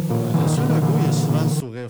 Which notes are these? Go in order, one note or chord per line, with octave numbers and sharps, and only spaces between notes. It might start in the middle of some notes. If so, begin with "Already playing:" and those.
Already playing: D#3 F3
A#2
A#2 D3 E3
D#3
A#2 D3
D#3
A#2 D3 E3
A#2
A#2